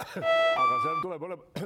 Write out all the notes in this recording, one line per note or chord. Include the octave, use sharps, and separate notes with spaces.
E5
D6